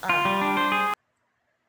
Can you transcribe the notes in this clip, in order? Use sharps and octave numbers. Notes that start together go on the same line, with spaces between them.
F4
G3
D4
C5
G#4